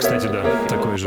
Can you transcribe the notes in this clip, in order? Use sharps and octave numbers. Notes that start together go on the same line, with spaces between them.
B3 A#4 C#5 E5
A#3 A#4 C#5 E5
G#3
G#3